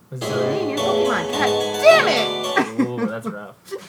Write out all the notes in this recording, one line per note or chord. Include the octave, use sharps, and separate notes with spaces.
A1 G#2 G#3 E4 G#4
E2 C#3 E3 A3 A5 C#6
G#5 B5
G#2 G#3 B3 A5 C#6
A5 C#6
G#5 B5
F#5 A5
D2 D3 G#3 B3 A5 C#6
B5 D6
C#4 A5 C#6